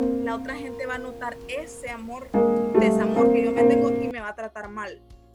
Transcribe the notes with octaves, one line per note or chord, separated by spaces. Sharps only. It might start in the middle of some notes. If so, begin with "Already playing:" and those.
Already playing: A#3 C4
G#3 A#3
G3 A3
A#3 C4
A#3 C4